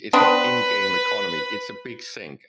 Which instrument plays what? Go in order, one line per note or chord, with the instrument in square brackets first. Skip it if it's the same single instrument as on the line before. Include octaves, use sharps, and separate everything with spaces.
[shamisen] B3 C4 D4 [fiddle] B4